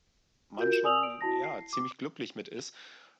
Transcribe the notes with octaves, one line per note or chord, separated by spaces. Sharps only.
F4 F#4 A#4 G6
D5 G#5 D#6 E6 F7 F#7
D7
E4 F#4 A5 A#6
C7
D6